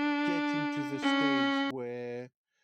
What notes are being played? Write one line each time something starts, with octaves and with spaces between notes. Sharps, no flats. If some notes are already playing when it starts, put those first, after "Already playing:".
Already playing: D4
C#4